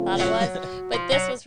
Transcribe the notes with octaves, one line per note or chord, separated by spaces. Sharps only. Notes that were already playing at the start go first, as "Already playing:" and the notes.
Already playing: C#3 F3 A3 C4 F4
F#3
F3
F#3